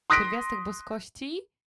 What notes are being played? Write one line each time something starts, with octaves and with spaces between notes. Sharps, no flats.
C6 D#6 F#6 A#6 B6 D7